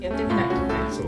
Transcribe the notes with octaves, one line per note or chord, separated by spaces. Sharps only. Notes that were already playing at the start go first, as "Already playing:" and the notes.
A3 C#4
A2 F4
A3 C#4 F#4
A2 A4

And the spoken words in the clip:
やってみないとね。そう。